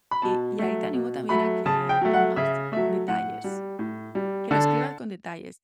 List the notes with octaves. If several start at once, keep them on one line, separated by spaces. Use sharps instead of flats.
B5
B2 A5
F#3 A3
B2
F#3 A3 B5
C#3 A5
G5
F#3 A3
F#5
C#3 E5
F#3 A3 E5
A2 F#5
G3
A2
G3
D3 A5